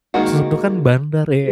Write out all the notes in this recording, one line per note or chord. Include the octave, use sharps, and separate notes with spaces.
D#3 G#3 A#3 F#4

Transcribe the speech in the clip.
Snoop Dogg kan bandar ya.